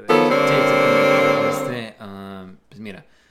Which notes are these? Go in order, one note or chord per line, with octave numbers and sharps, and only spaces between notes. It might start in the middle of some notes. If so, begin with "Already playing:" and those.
D#3 F3 F#3 B3 A4
D3 G3 A#3 C4 C#5